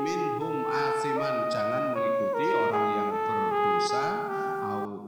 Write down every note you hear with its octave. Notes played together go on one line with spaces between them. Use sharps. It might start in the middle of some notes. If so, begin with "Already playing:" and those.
Already playing: G#4
A4
D#5
C#5
A#4
G#4
A4
G#4
G#4
G4